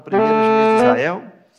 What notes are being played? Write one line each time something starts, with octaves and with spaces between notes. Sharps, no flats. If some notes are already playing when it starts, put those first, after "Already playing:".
G3
A3
B3